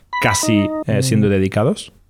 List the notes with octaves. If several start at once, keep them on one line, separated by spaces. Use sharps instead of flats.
B5
D#4
C3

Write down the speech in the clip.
casi eh, siendo dedicados?